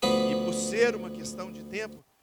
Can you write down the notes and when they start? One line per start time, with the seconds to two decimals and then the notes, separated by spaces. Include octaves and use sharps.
0.02 D2 F3 B3 B4 B5 D#6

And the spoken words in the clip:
E por ser uma questão de tempo,